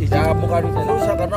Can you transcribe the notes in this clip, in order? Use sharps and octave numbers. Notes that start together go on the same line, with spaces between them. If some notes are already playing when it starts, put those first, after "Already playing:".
A#1 A2 G3 G4 G5
G4 G5
A4 A5
G4 G5
E4 E5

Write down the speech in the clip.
izin? Ya bukan susah karena